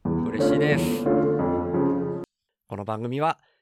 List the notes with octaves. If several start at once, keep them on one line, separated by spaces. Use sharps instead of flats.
E2
D3 A3 C#4 F4
E2
D3 A3 C#4 F4
F2
C#3 F3